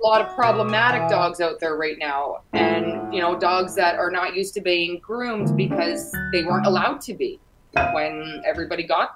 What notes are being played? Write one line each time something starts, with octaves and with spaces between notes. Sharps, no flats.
F#4
B2
G#5
E3
A2 F3 G#3 A3 F#5 F#7
G#2 D3 E3 F3 G#3 A#3
A3 C#4 D4 E4 G4 D5
D2 F#3 F#6 A6
C#3 G#3 D#4 F#5 D6 D#6
F5 D#7